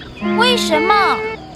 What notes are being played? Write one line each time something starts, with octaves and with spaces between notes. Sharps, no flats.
G#3 F4
A4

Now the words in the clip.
为什么？